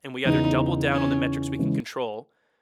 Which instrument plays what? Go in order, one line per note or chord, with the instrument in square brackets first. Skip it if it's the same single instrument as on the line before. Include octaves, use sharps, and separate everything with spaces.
[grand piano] E2 C#3 E3 [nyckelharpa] D#4
[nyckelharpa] C#4
[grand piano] C#3 E3 G#3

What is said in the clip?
And we either double down on the metrics we can control,